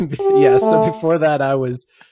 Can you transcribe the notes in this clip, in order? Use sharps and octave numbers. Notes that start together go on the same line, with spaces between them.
G4
A3